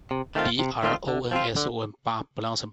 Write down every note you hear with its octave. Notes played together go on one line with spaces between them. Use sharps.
C3
D#3 A3 C4 F4
C3
D#3 A3 C4 F4
D3
F3 C4 F4
D3